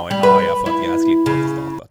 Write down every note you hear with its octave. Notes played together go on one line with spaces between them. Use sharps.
G3
B4
E4
C#3